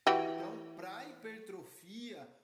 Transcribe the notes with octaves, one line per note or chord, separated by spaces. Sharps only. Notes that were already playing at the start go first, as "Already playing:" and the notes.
E3 F#4 G4